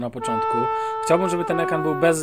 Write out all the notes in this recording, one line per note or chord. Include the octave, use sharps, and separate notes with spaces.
A4
F#4